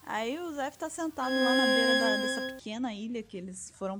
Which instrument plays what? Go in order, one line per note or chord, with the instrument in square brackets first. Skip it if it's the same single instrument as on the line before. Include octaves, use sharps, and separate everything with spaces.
[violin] C4 G#6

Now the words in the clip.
Aí o Zef tá sentado lá na beira da- dessa pequena ilha que eles foram